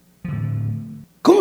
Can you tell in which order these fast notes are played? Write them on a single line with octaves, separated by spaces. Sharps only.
F3 D3 A2